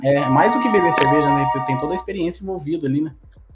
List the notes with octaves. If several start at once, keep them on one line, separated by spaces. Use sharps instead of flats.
D#5 F#5 A#5 D6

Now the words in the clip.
É, é, mais do que beber cerveja, né? Tem toda a experiência envolvida ali, né?